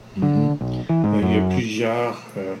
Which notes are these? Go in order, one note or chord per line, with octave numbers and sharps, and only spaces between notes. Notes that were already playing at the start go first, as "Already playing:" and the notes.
D3
B1
E3
G#2
F#2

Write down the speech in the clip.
Euh, il y a plusieurs